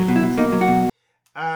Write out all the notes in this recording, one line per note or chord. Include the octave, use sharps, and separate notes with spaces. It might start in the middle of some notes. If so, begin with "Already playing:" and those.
Already playing: F#3
B2
E4
B2
A#3 D#4
F#3
F#4
B2